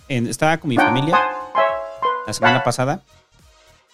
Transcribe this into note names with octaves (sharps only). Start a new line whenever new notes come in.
D4 D#4 F4 C#5 F#5 G5
C5 F#5 G#5 A5 C6 D#6
C#5 E5 G#5 C6
B4 C6
C#5 F5 F#5 A5 B5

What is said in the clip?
En- estaba con mi familia la semana pasada.